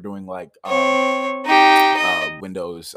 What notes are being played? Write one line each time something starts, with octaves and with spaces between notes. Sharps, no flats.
C4 C#5
D#4 G4
D#5